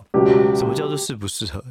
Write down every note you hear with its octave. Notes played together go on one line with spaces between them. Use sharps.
C#2 B2 F#3 G4